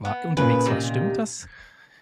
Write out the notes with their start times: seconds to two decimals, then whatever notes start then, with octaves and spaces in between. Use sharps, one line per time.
0.05 B3
0.37 A#2 C#3 C#4 B4
0.66 C3 D#3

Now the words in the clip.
war, unterwegs warst. Stimmt das?